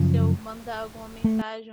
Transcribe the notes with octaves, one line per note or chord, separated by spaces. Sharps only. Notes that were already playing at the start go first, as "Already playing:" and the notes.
Already playing: F#2 C#3 F3
A3